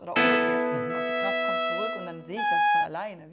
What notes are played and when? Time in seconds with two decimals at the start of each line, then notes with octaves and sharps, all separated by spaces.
0.16 B3 E4 A4
0.90 E5
2.38 G#5